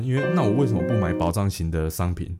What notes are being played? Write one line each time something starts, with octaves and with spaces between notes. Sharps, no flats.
C5
F#3 D5
D#4
F#3
C4
C5
F#3 D5
D#4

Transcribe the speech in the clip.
因为那我为什么不买保障型的商品？